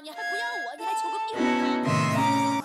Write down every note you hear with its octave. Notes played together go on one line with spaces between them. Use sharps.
F5 G#6
A4
B3 C#4 D#4 E4 F#4 A4
A2 C3 D#3 D#5 E5 C6
C#4 A#5 D6